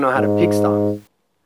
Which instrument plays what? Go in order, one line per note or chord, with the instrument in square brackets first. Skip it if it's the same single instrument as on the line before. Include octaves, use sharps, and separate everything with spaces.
[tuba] G#2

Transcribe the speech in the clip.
know how to pick stocks,